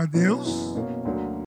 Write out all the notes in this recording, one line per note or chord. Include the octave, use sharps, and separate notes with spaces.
B2 F#3 C#4 E4 B4
F#1 F#2 E3 B3 E4
B2 A#3 C#4
D2 D3 F#3 A#3